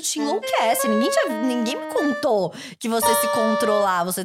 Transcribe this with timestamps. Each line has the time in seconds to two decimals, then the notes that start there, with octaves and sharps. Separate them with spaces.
0.18 A3
0.42 C5
0.79 C#5
1.29 D#4
1.97 D5
3.03 A#4 D5 A#5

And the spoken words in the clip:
te enlouquece. Ninguém, te, ninguém me contou que você se controlar, você